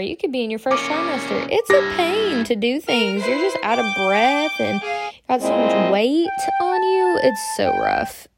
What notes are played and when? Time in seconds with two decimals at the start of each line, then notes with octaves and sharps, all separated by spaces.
0.71 A#2 C#4 D6
1.70 G2 E4 G4 A#6
2.85 A#4 F6
3.17 E4 B4 C5 C7
3.69 G5 D6 G6
4.81 G#4 F5
5.41 A#2 G#3 C4 E4 D#5
6.26 G5
6.73 A5
7.65 G5